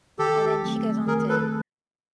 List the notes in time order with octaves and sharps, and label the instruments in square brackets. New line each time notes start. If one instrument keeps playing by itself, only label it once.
[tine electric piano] D#3 [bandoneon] G4 A4
[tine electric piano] F#3 A3 C4
[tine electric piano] D#3 [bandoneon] G#4 A#4
[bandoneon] A4 B4